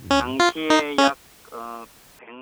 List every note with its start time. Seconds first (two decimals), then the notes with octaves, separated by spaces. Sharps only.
0.11 C#4
0.40 F4
0.70 D#4
0.98 C#4